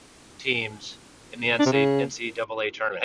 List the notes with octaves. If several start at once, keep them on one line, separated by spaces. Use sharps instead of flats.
D4
C3
C#3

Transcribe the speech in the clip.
teams in the NCAA tournament.